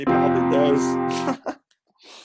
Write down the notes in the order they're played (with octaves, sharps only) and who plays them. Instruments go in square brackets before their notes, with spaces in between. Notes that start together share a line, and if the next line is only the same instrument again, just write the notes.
[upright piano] F2 C3 F3 C4